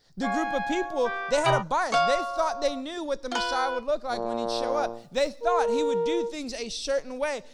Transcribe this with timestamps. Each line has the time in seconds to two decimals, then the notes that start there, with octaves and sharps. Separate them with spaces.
0.22 C#5 F5 G#5
1.05 G4
1.31 B4
1.46 C3 D4 A#4 G5 B5 D#6
1.92 C#5 F5
3.31 F4 B4
4.11 A#2
5.43 A#4